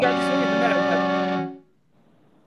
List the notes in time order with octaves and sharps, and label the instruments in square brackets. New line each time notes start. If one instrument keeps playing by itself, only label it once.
[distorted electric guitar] F#3 G4 [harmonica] C#4 F#4 [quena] D5